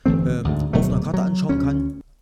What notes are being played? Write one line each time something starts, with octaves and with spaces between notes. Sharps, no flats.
G1 E3 A3 C4
D2 G#2
D1 B2 F#3 A3
F#3
D2 C#4